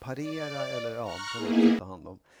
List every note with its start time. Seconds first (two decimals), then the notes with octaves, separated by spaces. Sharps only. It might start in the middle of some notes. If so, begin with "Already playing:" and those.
0.19 D5
1.02 A#5 C#6 F6 F#6
1.35 A#3 B3 D#4 E4 G#4